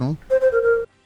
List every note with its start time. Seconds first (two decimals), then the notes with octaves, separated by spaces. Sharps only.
0.30 C5
0.41 C5
0.52 A#4
0.62 A#4